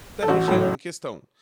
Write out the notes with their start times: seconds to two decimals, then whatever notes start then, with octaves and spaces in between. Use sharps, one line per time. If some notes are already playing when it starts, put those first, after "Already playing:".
0.23 A4
0.28 A1 F#4
0.48 A2 F#3